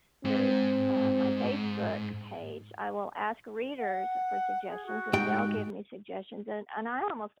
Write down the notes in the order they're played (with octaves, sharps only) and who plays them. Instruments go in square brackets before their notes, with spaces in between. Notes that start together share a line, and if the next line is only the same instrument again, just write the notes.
[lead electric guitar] G#2 [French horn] C4
[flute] F#5
G#4
F#4
[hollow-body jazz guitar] G#2 G4 G5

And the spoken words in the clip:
is uh, my Facebook page. I will ask readers for suggestions, and they'll give me suggestions, and, and I almost